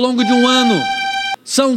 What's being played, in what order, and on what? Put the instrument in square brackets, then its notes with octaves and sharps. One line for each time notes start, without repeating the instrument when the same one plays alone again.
[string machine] G5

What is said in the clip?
longo de um ano. São